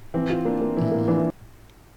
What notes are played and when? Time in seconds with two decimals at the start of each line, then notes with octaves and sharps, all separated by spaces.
0.14 E3 C4
0.30 F4
0.45 A#3 D4
0.61 A#3
0.76 E3 E4
0.92 A#3
1.08 E3 D4